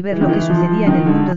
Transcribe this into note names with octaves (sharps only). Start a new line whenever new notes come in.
E3
D#3
E3
F3
D#3
D3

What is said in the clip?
ver lo que sucedía en el mundo